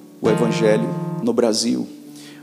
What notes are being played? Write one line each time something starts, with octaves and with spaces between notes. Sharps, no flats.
D#3 F3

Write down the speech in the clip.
o evangelho no Brasil.